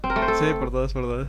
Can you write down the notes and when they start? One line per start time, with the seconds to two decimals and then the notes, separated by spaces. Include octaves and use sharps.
0.04 C4
0.10 A#4
0.16 A3
0.22 C5
0.28 A4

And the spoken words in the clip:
Sí, por dos, por dos.